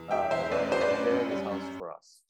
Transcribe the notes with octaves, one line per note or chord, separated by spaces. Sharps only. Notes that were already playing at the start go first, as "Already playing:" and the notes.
Already playing: E2
F#3 E5 G5
E2 C5 E5
A1 B4 D5
F#3 C5
B4 D5
A1
F#2
G3
F#2